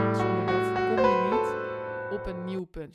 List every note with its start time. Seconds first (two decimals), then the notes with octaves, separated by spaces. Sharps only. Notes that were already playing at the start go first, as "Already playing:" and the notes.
Already playing: A2 G3
0.19 F#4
0.48 F#4
0.76 F#4
0.98 C5
1.04 B4
1.32 A4